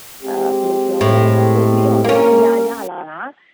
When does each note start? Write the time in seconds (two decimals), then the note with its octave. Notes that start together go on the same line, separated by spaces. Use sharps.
0.23 G#3 C4 G4
1.01 A2
2.04 A#3 C#4 A#4